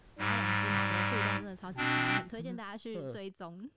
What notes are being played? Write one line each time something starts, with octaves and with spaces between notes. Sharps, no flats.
G#2 G3
B2 C4 D4